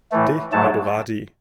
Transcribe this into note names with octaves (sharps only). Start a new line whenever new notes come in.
A2 E3 A3
G#2 F#3 A3 A5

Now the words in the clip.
Det har du ret i.